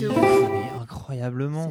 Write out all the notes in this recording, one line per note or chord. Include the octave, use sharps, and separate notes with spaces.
C4
E4
G4